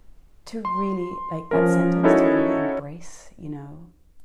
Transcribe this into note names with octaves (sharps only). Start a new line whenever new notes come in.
C6
F3 C#4 A#4
C#4 D#4 E4 F#4 A4 C#5